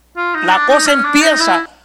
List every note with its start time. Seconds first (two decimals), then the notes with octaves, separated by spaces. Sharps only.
0.17 F4
0.35 D#4
0.52 D4
0.69 D#4
0.86 C#4
1.04 D4
1.22 D#4
1.40 E4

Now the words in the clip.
la cosa empieza